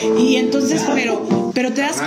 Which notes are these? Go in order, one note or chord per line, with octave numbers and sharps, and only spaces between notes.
A3 E4 A4
G3 A#3 F4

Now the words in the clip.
Y entonces, pero, pero te das Ajá.